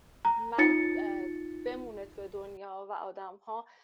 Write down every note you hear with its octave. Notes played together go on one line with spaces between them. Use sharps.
A#5
D#4 F4 A6 C#7